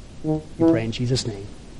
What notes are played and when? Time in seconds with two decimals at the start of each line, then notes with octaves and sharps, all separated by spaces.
0.24 D#3
0.60 E3